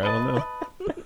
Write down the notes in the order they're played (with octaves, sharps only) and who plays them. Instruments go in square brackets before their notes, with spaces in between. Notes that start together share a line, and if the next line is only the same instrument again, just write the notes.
[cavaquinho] B4 D#5 A5